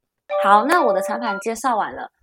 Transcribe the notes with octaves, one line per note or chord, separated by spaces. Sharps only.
D5 G5 D6
D5 G5 D6
B5 F6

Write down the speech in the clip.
好，那我的产品介绍完了。